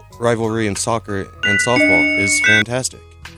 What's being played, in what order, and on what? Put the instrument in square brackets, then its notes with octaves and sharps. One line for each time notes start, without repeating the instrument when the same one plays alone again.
[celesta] F#6 B6 [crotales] F7
[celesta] D4 D#5 [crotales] C#7
[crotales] F#6 G6 [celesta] B6 E7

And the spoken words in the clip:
rivalry in soccer and softball is fantastic.